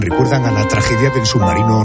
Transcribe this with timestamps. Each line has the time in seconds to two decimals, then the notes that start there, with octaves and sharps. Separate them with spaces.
0.11 D#4 A#4 G5 G#5
0.45 C4 C#4 C5
0.79 B2
1.40 F#3 A3 C5 D#5 F#5 A5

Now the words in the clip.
recuerdan a la tragedia del submarino